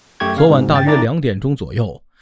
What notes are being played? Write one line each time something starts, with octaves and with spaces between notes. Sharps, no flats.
F#2 A3 G4 G5 C#6 G#6
C#3 F5
G#2 B2
G#1 G5 A6
D#3 D4 E4 A#5 D6 A6